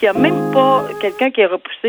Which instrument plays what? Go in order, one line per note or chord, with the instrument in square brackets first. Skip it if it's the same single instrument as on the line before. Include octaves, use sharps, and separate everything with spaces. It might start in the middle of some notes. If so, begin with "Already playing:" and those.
[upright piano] D#3 G#3 C4 F4 [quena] G#4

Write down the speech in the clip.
Il n'y a même pas quelqu'un qui est repoussé.